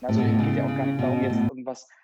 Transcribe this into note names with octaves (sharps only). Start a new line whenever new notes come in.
A2
B2
A2
C#3
C#3
B2
B2
A2